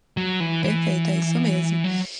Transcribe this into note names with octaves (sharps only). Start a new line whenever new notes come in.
F#3
E3
E3
F#3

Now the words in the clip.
Perfeito, é isso mesmo.